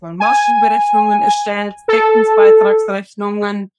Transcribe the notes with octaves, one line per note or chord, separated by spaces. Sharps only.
G#5
A4